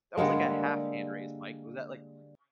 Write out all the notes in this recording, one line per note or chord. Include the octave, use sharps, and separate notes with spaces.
D3 G3 G#3 A#3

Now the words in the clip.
That was like a half hand raise, Mike. Was that like,